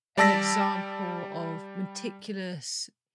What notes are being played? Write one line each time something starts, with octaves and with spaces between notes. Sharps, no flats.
G3 D5 A5 E6 A#6 B6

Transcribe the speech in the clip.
an example of meticulous